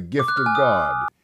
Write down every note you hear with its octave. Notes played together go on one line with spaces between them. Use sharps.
D6
F#6
F6
G#5
D#6